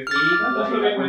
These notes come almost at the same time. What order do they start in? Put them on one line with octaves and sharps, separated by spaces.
F6 A6 D6